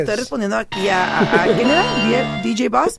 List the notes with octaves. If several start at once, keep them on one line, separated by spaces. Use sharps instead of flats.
D2 A#5
B4 F6 G6
F5